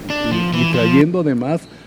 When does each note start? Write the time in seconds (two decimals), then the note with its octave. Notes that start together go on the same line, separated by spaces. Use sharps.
0.10 D4
0.31 F3
0.53 E3
0.74 F3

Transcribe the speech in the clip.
y- y- y trayendo además